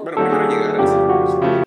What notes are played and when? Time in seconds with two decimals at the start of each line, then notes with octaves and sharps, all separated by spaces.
0.17 D#3 G3 A#3 C#4 F#4 A4
0.32 G#4
0.78 F2 C#3 F3 A3 D4 G4
1.09 F#4
1.42 C#3 F3 A3